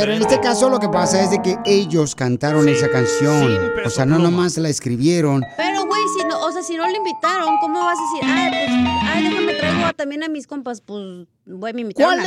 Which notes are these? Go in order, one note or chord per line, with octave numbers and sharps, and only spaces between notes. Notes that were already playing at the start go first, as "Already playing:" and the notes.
G#3 G#4 A#4 G5 A5 A#5
A1 G#3 C#5 D5 A5
A#3 F#5
D#2 F#7
D4 A4 A#4
F5
D#4
G#4
C#6
E5
A5
D#6
G#5
C6
A#5
C4
F#5
E5
B3
A#5
G#3
D#4
G#4
D5
F2
G#2